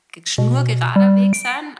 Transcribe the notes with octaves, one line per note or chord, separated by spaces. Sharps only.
B2
G3
D7